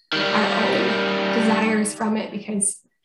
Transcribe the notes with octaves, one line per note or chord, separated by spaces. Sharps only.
D#3 G3